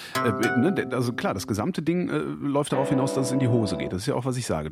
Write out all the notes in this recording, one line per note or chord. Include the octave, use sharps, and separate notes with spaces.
C3
F#5
G3 C#4 D4 E4 B4 C#5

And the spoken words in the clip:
Äh, ne, also klar, das gesamte Ding äh, läuft darauf hinaus, dass es in die Hose geht. Das ist ja auch, was ich sage.